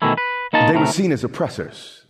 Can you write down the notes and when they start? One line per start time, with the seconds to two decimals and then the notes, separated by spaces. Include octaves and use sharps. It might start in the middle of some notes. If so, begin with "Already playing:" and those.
0.02 B2 D#3 E3 A3 E4
0.17 B4
0.53 A#3 D#4 F4 A5
0.74 A2 C3 A3 A#4